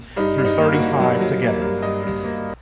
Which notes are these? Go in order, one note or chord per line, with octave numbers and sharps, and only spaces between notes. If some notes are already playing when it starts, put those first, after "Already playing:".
G2 D#4
G2
D#4
A#3
F#4
A#3
F#3
F#3
A#3
G2
G2 D#5
G2
A#3